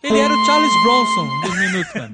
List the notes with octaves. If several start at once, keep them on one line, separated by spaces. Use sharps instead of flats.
A3 C6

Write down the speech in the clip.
Ele era o Charles Bronson dos Minutemen.